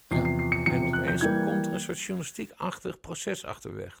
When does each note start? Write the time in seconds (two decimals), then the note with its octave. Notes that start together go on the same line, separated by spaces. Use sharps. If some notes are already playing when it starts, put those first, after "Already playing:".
0.11 E2 C3 F3 C7
0.25 C7
0.39 C7
0.52 C#7
0.66 E2 C3 F3 C#7
0.93 F#6
1.08 G6
1.21 E3 G3 A#3 G#6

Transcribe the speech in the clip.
ja, En opeens komt er een soort journalistiek-achtig proces achterweg.